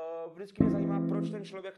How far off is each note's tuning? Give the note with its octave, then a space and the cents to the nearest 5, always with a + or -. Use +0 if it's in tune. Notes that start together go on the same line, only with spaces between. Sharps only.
E3 +25 G#3 +35 C4 +0